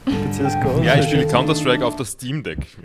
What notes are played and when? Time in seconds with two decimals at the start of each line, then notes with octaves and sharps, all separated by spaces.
0.10 G#2 D3 G3
0.45 G5
0.64 A1
0.85 D#3 A4 F5
1.32 A3 D4 D#4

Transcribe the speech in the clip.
CSGO. ja, ich spiele Counter-Strike auf das Steam Deck.